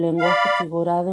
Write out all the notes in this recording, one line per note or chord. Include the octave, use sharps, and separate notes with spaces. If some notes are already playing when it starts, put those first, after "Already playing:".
D5 F5 B5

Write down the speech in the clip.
lenguaje figurado